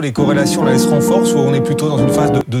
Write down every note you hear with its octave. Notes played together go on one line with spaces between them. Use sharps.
G2 D#3 F3 F4
A#3 A#4
A#3 A#4
C#2 C#3 E3 D4 D5
F#5
F5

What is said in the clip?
Les corrélations, là, elles se renforcent ou on est plutôt dans une phase de, de